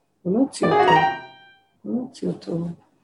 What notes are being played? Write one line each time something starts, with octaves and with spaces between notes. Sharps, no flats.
D5
G#4
F#4
A#5
G5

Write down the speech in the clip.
ולא להוציא אותו, לא להוציא אותו,